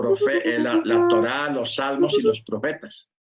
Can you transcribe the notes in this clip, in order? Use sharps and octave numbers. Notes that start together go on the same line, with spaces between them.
G4
G#4
F4
E4
D#4
E4
F4
F4
G#4
A4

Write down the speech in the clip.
eh, la, la Torá, los salmos y los profetas,